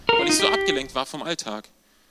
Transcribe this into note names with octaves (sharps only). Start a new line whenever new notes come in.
A#4
F4
D#4
G4